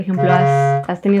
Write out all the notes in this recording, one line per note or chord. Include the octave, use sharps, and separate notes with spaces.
C#3
C#3
C#3